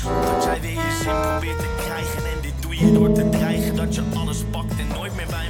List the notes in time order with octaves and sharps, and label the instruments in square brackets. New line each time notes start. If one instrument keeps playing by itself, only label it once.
[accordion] E2 G3 B3 C4
E4 E5 B5
D#4 A4 C5 G5
A#4
[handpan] E3 G#3 A3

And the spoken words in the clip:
Omdat jij weer je zin probeert te krijgen. En dit doe je door te dreigen dat je alles pakt en nooit meer bij